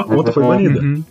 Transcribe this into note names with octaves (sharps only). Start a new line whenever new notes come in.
A2
A#2
B2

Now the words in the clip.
a conta foi banida. Uhum.